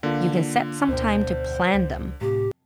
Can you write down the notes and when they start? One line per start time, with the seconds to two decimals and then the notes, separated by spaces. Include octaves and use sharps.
0.03 D3 A#3 F4
0.88 D2 B2 C5
1.74 C#2
2.21 A2 C3 G4